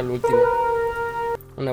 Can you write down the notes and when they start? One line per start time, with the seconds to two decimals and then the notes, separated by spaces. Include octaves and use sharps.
0.24 A#4
0.33 B4
0.43 A#4